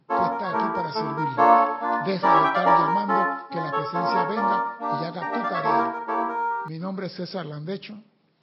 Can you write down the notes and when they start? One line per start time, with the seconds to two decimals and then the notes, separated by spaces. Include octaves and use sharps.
0.09 A#3 C#4 F4 A4 C#5
0.31 A#4
0.44 C#5
0.52 A3 E4 G4 A#4
0.74 A#4
0.95 A3 E4 G4 A4
1.17 A#4
1.37 A#3 D4 F4 A4 C#5
1.81 A#3 D4 F4
2.22 C#4 E4 G4 A#4 D5
2.34 C#5 E5
2.44 E5 G5
2.54 D5 F5
2.65 C#4 E4 G4 A#4 D5
2.87 A#4
3.08 C#4 F4 A4
3.50 C#4
3.56 F4
3.72 A4 C#5
3.94 A#3 C#4 F4 A4 C#5
4.08 A#4
4.15 A4 C#5
4.36 A#3 C#4 F4 A#4 D5
4.79 A#3 D4 G4
5.21 A#3 D4 G4 G5 A#5
5.32 E5 G5
5.43 D5 F5
5.54 C#5 E5
5.64 A#3 E4 G4 A4 C#5
5.79 A#4
5.93 A#4
6.08 A#3 E4 G4 A4 C#5
6.29 A#4
6.50 G4